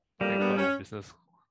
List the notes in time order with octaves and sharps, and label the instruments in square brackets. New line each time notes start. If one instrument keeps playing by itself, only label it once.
[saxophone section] F2 A2 A#3 [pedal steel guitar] G3
[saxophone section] A#3 B3 D4
C#4